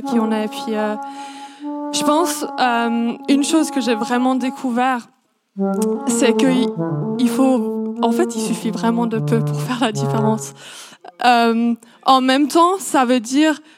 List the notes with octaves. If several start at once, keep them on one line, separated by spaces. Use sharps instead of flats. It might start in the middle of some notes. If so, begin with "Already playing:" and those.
C#4
A#3
C#4
D4
C#4
C#4
A#3
C#4
E4
C#4
C#4
G3
A3
C#4
A#3
A3
A3
F3
A3
E3
D3
A3
A#3
A3
A#3
A3
F3
F3
D3
C#3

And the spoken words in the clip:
qui on est. Et puis euh, je pense euh, une chose que j'ai vraiment découvert, c'est que il faut. En fait, il suffit vraiment de peu pour faire la différence. Euh, en même temps, ça veut dire